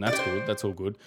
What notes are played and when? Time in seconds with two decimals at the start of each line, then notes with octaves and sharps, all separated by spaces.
0.07 D5
0.13 G4
0.19 C5